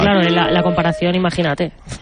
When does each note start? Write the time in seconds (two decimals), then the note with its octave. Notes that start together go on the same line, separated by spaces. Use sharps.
0.14 E4
0.24 A4
0.34 A4
0.44 D#5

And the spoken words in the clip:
claro, la, la comparación, imagínate.